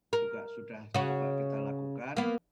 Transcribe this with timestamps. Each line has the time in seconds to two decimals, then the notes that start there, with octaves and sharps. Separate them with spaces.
0.13 A#4
0.94 C#3 F#4
2.17 A#3 B3